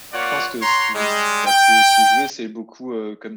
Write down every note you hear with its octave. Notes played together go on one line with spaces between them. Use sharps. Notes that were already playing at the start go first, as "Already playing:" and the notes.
A#3 F4 C#5 D5 F#5
C#5 F#5 A#5 C6
G3 G#3
G5